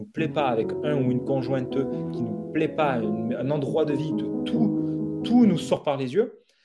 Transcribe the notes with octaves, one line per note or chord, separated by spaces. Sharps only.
C#3
E4
F#3
B3
C#3
E4
F#3
B3
E3
F4
G#3
C#4
E3
F4
G#3
C#4
D#3
D#4
G#3
B3
D#3
D#4
G#3
B3
C3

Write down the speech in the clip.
nous plaît pas, avec un ou une conjointe qui ne nous plaît pas, un, endroit de vie, tout, tout nous sort par les yeux.